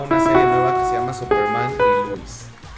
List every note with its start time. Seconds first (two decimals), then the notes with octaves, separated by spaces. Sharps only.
0.11 E4
0.26 E4
0.35 F#4
1.31 G#4
1.79 B4